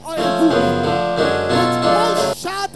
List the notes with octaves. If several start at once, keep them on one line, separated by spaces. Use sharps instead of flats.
F3 A3 C#4
F#2 C#3 F3 B3
D2 D3 F3
F#2 D3 G#3 C#4 F#4
B2 F#3 C#4 F4 A4
F3 G#3 D4 F4 A4
C#3 F#3 A3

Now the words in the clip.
or a woman with one shout